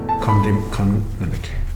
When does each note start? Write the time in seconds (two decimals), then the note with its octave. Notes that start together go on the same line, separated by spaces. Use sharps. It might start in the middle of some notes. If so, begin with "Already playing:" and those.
Already playing: E2 B2 A3
0.09 A5
0.29 B5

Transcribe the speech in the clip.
鑑定鑑なんだっけ